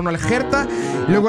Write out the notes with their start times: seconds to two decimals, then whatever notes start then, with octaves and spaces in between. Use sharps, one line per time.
0.22 D#3
0.42 B2
0.55 G#2
0.61 A#2
0.81 C#3
0.93 B2
1.06 C#3